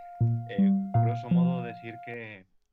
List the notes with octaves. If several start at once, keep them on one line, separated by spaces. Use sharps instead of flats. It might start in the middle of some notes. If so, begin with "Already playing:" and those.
Already playing: F5
A#2
G3
A#2 F5
F3